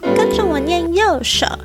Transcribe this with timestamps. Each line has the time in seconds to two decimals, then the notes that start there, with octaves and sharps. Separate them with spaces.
0.03 G3 A3 B3 C#4 F4